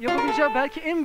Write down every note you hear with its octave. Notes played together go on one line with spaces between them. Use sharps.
F4
A#4
A4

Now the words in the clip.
yapabileceği belki en